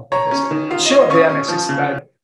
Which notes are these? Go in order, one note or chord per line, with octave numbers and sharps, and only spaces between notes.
C#5 A#5
C#4
D#3
F4 F5
D#5
C#5
D#5
C#4 C#6
D#6
C#4
F3
C#3